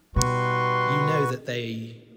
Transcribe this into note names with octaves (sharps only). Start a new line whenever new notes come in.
B2 G3 D#4 F#4 B4 C6 C#6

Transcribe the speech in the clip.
You know that they